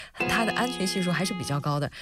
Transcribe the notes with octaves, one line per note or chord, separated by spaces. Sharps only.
F3 B3 G#4 E7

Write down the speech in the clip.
它的安全系数还是比较高的。